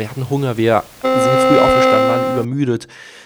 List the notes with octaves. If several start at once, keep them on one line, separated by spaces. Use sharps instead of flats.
C4